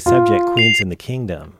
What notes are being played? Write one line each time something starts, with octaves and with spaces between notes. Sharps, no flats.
F4
C7 F7